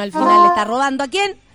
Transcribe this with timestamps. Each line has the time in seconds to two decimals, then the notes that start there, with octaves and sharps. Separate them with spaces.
0.14 D#4
0.20 C4
0.25 F4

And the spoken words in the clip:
al final le está robando a quién?